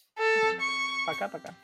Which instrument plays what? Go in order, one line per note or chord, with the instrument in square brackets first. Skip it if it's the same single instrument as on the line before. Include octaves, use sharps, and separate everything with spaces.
[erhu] A4
C#6